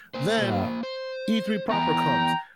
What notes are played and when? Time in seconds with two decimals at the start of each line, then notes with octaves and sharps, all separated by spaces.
0.14 A#3 C5
0.83 C5
1.70 E3 B3 G5 A#5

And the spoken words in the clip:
Then Yeah. E3 proper comes.